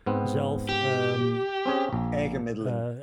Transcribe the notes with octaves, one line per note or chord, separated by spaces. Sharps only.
G#2 B3 C4
G4
C4 C#4 G#4
A#1